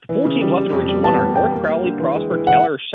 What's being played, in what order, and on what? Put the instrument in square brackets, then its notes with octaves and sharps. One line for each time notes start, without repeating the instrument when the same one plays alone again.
[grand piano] E3
C#3
G3
G3
F2
G3
[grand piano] B3 [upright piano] A5
[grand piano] G3
[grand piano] G3 [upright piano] G5
[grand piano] A#3
A#3
D3
E3
G#3
E3
[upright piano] F#5